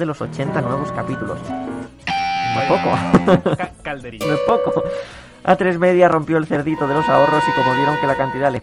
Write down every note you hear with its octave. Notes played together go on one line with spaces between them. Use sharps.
D#1 D#2
B1 F2 G3 G#3 F#4
D5 C#6
F#6
G#1 D#2 C4 E5 F#5
A#2
F2 G5
B4 C#5 D5
B4 A#5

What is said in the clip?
de los 80 nuevos capítulos. No es poco. Calderilla. no es poco. A3 Media rompió el cerdito de los ahorros y como vieron que la cantidad les